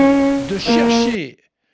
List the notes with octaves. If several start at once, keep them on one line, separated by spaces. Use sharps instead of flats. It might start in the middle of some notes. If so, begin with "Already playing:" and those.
Already playing: C#4
A#3